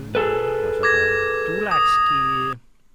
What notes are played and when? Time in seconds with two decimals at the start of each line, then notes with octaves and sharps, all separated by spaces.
0.15 G#4 A4 B4
0.83 D6 G#6 A#6
1.71 D#6